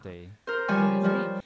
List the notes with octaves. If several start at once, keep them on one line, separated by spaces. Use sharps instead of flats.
A#4 C5
F3 G3 C#5 G#5 F6
F3 G3